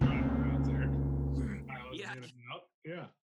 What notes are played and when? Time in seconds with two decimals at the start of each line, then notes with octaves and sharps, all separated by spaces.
0.01 C#2 C#3 A#3 C4